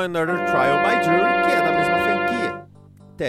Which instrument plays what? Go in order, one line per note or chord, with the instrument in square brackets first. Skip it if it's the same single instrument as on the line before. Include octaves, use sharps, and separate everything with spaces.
[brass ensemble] G2 F#3 F4